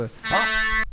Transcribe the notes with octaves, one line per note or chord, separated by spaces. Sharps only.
A3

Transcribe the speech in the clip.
euh, ah!